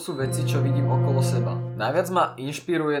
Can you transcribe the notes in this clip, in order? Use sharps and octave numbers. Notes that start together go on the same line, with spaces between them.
B1 F3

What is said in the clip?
sú veci, čo vidím okolo seba. Najviac ma inšpiruje